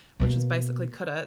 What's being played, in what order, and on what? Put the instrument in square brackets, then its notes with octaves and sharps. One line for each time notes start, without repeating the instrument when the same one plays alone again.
[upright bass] B2 A#3